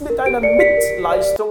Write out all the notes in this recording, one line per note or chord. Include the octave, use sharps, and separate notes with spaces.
A#4
G4 D7
D5 C#7
G4 B6
A#4
G4
D5